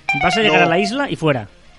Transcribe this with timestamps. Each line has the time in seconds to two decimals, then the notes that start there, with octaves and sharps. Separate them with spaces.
0.09 G5
0.21 F#5
0.33 F5
0.44 F5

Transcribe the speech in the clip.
Vas a llegar No. a la isla y fuera.